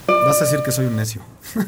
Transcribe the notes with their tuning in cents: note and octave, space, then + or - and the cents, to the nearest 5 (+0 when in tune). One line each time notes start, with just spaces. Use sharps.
D5 +30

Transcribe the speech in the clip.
vas a decir que soy un necio.